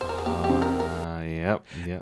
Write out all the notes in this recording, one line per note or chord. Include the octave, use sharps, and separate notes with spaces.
C5
A#4
G#4
A#3 G4
G4
C3 C4
A#4
A#4